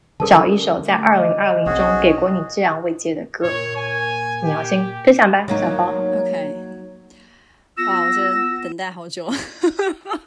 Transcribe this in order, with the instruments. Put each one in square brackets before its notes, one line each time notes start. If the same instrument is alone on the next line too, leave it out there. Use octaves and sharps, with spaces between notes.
[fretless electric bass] D3 G3 C#4 [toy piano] A4 A#4 A5
[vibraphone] A3 D6
D#5
[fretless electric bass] B1 C4 [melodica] C#4 F#4 G#4
[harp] A#2 [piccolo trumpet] C#5
[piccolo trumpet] G#5
G4
[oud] F#3 A#3 D#4
[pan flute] B3 [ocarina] F4 [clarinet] E6 [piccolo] A#6